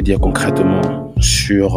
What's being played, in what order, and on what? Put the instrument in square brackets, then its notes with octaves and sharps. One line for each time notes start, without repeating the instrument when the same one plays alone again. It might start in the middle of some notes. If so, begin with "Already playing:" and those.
[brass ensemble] A#2 C#3 F3 A3 D4 G#4